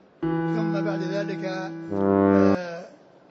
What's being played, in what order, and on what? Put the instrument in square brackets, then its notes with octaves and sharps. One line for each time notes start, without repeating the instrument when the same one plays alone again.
[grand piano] E3
[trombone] G2